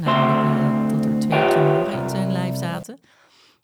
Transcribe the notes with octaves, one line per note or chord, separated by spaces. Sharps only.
D2 C4 E5 C6
F4 G4 B4 C#5 E5 G5
C2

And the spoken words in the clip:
Namelijk uh, dat er twee tumoren in zijn lijf zaten.